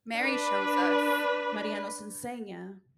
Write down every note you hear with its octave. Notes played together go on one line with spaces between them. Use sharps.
D4 B4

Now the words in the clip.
Mary shows us María nos enseña